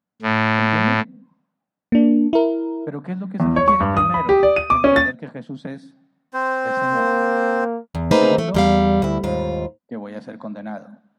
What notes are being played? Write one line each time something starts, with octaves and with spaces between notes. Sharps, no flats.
A2
A#3 D4
E4 A#4
E2
C#5
C#6
G2
D#6
B5
G4
D5
D#7
D6
C#4
A6
C4 C5
A#3
E2
A3 A#3 C4 D#4 G#4 B4
A3
E2 G3 F5
D2 E4
D#2 G#2 F4